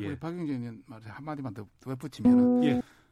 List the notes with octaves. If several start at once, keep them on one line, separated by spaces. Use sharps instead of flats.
B3